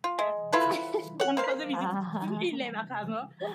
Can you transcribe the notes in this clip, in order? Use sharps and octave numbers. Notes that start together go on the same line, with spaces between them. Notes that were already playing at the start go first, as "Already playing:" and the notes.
F4
G#3
E4 F4 A4 B4
C#5 F#5
A#3 C5 F5